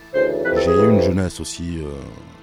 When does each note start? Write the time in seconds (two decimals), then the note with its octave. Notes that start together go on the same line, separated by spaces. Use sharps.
0.12 D2 C#3 E3 C5
0.43 F2 C3 E3 B4
0.54 A4
0.64 G#4
0.75 F2 C3 E3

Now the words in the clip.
J'ai eu une jeunesse aussi